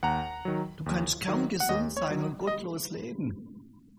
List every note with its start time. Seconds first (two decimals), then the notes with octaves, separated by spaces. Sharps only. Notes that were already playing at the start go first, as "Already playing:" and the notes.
0.03 D#2 F#5 A#5
0.45 D#3 F#3
0.86 D#2
1.28 D#3 F#3
1.60 F#5
1.69 D#2 D#5
1.97 C#5
2.11 D#3 F#3
2.47 D#5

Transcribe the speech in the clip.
Du kannst kerngesund sein und gottlos leben.